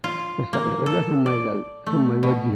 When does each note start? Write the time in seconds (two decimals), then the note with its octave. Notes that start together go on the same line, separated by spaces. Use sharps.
0.04 F4
0.53 A#3
0.86 A4
1.26 D5
1.86 A3
2.23 B2